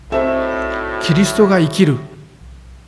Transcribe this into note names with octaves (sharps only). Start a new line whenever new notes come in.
A2 C4 D#4 F#4 A4 C5 D5 E5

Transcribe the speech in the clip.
キリストが生きる